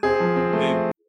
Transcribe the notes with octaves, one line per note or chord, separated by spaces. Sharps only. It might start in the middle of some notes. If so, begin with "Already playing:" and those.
C4 G#4
F3
C4
A3
C4